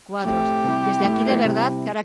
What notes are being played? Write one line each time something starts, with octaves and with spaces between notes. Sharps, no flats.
A2 A3 C4 G4
C3 G3 C4 E4
A2 A3 E4
C3 G3 E4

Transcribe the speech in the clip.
cuadros. Desde aquí, de verdad, que ahora